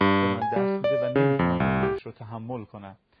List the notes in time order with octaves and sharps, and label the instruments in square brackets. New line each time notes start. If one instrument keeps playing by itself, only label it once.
[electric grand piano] G2
G#5
G3
D5
C#3
F2
C2
G4